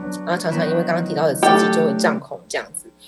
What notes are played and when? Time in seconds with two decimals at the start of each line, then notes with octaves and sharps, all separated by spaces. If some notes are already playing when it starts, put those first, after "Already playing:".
Already playing: F#3 B3 D4
0.50 D#3 F#3 B3 E4
1.43 F#3 A3 D4 G4 A4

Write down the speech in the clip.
然后常常因为刚刚提到的刺激就会胀红这样子。